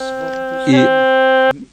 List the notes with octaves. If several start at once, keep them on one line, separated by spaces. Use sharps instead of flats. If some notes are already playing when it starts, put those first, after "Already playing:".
Already playing: C4
C#4
C4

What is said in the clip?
И